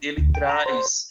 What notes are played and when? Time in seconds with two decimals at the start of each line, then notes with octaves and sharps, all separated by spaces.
0.17 D2
0.35 G5
0.49 A#5
0.66 C5